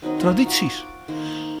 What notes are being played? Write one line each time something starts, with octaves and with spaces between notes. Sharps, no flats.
D#3 F#3 C4 D#4
F4 C5 A#5 C#6
F4 F#4 C#5 D5
D6
D#3 A#3 C5